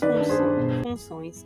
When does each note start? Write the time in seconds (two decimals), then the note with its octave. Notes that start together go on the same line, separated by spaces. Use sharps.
0.02 D#3 B4 D5
0.20 G2
0.29 G#4 C5
0.39 G2
0.56 B2